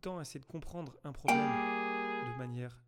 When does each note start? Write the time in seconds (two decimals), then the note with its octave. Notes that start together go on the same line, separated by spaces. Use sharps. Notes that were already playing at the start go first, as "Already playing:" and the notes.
1.28 G3 A#3 G#4 G5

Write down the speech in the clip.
temps à essayer de comprendre un problème de manière